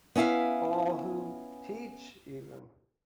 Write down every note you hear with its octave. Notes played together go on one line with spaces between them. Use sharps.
B3 C#4 E4 F5 G#5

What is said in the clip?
all who teach, even.